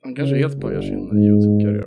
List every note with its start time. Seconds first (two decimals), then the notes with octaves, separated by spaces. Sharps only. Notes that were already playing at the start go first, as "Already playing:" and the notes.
0.18 C#3
0.59 G1
1.11 G#2